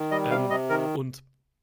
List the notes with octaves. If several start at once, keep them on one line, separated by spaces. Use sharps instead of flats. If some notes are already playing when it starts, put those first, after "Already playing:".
Already playing: D#3
G3 D#5
C3 F5
C3 D#5
D#3 A#4